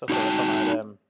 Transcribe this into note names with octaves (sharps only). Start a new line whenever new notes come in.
D#4 F#4 G#4 C#5 G5 A5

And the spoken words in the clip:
Da står det at han er eh,